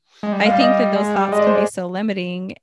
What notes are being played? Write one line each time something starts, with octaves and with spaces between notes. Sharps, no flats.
G#3
G3
G#3 F5
G3
D#5
G#3
G3
G#3 D#5
D5
C5
D5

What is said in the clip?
I think that those thoughts can be so limiting.